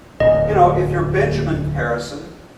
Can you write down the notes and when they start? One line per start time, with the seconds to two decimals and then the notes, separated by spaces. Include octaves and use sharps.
0.20 D1 E2 A#2 D#5